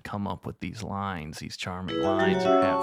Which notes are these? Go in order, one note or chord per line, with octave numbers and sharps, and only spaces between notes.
E4 G#4 B4
F#4 E5 G5
F#3 F#4 G4 G5 A#5
F#4 G4 C#5 F#5
C#4 F#4 C#5 E5 F#5 E6
A5 C#6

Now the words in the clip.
come up with these lines, these charming lines, or have